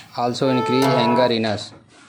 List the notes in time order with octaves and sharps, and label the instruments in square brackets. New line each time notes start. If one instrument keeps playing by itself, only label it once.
[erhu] A4
[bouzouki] C#3 E3